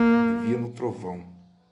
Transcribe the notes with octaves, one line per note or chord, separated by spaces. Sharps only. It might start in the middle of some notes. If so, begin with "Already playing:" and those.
Already playing: A#3